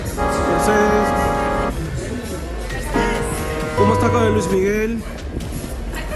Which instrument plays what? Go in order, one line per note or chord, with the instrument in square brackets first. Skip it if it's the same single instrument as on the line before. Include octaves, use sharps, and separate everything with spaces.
[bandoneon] F3 G3 A#3 C#4 G#4
[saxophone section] D#3 [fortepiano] G#3 A#3
[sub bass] G2 [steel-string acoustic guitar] B4